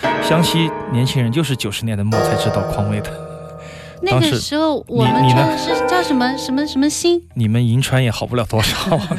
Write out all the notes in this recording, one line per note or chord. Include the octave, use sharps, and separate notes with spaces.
B2 D3 G#3 A#3 D#4 E5
E2 D#3 F3 A#4
D#3 C4 D4 G4 A5
A#4 B4 G5